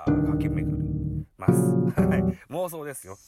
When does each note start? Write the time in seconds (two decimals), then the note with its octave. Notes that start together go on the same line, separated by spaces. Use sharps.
0.07 D1 C2 D#3 D4
1.48 A#2 C#3 F3 F#3
1.98 A#1 E2 F#3 G3